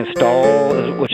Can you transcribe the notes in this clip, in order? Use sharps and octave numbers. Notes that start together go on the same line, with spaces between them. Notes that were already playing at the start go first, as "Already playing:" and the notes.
Already playing: F4
F3
A2
A#1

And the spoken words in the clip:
know, stall, which